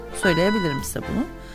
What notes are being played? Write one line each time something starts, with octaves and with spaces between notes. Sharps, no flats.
B5 F#6